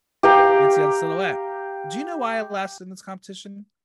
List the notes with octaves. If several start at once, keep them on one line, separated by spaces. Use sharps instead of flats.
G4 F5 G5 A#5